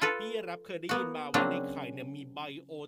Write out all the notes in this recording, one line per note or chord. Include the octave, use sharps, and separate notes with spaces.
F4 A4 B4
A#3 B3 F#4
C#3 F#3 A#3 C4 D4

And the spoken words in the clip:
พี่รับเคยได้ยินมาว่าในไข่เนี่ยมีไบโอ